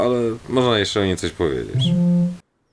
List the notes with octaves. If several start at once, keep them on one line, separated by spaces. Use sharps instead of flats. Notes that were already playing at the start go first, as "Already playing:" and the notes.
C3
F3
F3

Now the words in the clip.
ale można jeszcze o niej coś powiedzieć.